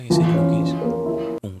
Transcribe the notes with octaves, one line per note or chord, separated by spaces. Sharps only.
E3 F3
C#4
C#4
A#3
E4